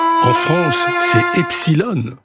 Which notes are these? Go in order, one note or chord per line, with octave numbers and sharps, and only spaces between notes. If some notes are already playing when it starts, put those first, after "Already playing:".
Already playing: E4
F4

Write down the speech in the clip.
en France, c'est epsilon